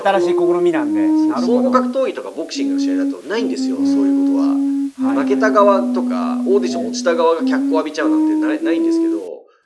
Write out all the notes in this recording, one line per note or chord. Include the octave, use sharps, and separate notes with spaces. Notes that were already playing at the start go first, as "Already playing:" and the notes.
F4
D#4
D4
D#4
B3
C#4
C4
C4
C#4
C4
C#4
C4
B3
C4
C#4
D#4
E4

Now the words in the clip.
新しい試みなんで。なるほど。総合格闘技とかボクシングの試合だとないんですよ、うんそういうことは。はい負けた側とか、オーディション落ちた側が脚光浴びちゃうなんてないないんですけど、